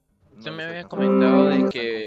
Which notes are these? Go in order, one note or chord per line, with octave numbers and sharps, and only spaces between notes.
G3 C4